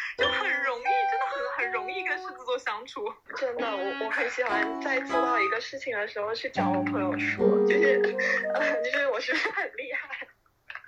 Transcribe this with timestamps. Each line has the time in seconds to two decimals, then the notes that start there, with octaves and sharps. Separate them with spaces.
0.19 C4 B4 A6 G7
0.85 G5
1.32 C#5
1.61 F#4
3.60 C#4
4.49 C#4 E4 F#4
5.09 E4 E5 G#5 D#6
6.55 G#2 F#3 D4 G5
7.38 G3 A#3 B3 G#4
8.12 C5
8.43 D#5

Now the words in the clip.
就很容易，真的很很容易跟狮子座相处。真的，我我很喜欢在做到一个事情的时候去找我朋友说，就是，呃，就是我是不是很厉害？